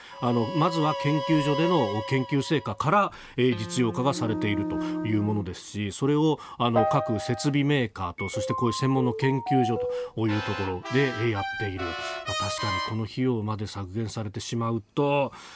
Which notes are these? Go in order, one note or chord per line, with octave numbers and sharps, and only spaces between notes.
C#5 B5
F3
D#4
D#5 G5
C#7
C5
C6
A4
A#5
F#5
B4
A#3 C4 C#4 B4 C5 A5
E4 G4
G5
F4 F#4 D5 E5
D#5
D#4 D5 B5 C6